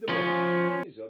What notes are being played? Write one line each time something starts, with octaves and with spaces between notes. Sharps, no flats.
F3 C#4